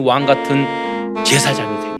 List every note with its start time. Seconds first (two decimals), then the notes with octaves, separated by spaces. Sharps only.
0.20 A#3 C#4 F4 A4 C5 D#5
0.83 G#3 C4 F4 A#4
1.15 A3
1.30 A#3
1.46 A3 D#4 G#4 C5